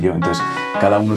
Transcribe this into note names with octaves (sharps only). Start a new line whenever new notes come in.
C#4
F#4
B4
G#3